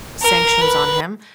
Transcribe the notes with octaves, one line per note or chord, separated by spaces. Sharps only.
A#4
B4